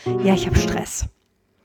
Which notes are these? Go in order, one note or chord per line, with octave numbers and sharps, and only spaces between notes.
B2 G3 F#4
F4
A2 F3 G#3 F4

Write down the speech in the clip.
ja, ich habe Stress.